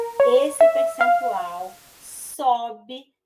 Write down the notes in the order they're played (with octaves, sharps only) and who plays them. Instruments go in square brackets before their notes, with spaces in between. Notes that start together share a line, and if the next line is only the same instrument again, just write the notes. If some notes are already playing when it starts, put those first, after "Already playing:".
Already playing: [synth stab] A#4
C#5
E5
F5